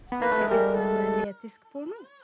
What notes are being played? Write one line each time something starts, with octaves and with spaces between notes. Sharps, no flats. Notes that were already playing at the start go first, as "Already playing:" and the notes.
B3
A#3 B4
A3
G#3
G3 A#4
A4